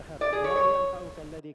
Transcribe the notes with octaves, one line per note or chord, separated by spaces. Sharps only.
D5
G#4
C#5
C#5